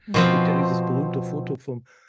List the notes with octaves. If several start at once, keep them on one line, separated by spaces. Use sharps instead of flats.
B2 F3 C4